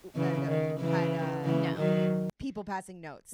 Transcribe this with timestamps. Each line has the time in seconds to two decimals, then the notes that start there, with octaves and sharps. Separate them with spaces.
0.15 C#3 E3
0.47 D#3
0.79 C#3 E3
1.44 C#3 E3
1.77 D#3 F#3